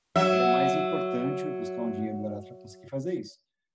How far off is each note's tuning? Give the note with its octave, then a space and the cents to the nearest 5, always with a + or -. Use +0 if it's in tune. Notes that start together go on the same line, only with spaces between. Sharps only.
F#3 +0 E5 +0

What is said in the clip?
agora é mais importante eu buscar um dinheiro barato para conseguir fazer isso.